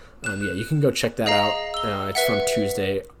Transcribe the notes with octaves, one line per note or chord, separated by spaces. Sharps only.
F#6 E7
G#4 D#5 F5 A#5
E6 G7
B4 E5 F#5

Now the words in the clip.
Um, yeah, you can go check that out. Uh, it's from Tuesday,